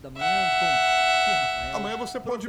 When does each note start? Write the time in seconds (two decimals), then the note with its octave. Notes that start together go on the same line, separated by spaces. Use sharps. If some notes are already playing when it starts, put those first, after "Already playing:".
0.18 E5 F#5